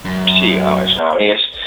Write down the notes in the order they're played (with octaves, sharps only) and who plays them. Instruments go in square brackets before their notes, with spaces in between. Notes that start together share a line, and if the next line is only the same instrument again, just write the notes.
[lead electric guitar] F#2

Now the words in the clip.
Sí, a ver, a mí es...